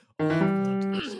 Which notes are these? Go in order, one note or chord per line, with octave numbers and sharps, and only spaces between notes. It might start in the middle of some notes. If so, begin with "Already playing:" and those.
D#3
E3
G3